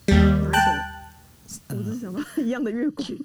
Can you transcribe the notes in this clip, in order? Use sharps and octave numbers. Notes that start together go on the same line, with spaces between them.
D#2 G3
G5 A5 F#6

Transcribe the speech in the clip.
哪一首？我只是想到一样的月光，